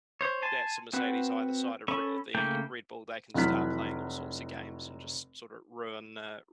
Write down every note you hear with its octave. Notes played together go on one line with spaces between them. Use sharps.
C5 C#5
G#5 A5 C6
C4 F#4 B4
C#4 A4 B5 C#6
C#3 A3 A#3 G5
F1 E3 F#3 F6 F#6 B6